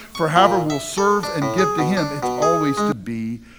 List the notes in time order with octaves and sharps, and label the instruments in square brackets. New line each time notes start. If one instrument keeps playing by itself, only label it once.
[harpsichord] C#6
A#2
E5
A4
D4
A2
G#4
B2
D4
B2
G#4
G#3